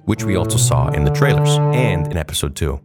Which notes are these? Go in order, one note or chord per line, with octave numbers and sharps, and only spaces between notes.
A2
B2
D3
D3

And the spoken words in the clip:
which we also saw in the trailers and in episode 2.